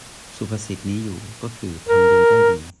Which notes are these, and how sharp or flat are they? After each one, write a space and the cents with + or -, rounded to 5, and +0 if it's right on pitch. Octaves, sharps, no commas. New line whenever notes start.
A#4 +0